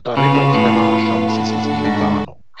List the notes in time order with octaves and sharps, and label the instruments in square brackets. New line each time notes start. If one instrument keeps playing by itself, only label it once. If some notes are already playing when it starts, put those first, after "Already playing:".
[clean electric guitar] C#3 [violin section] B3 F4 B4 F5
[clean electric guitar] C#3
A2
[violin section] D4 F#4 A4
[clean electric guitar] G#2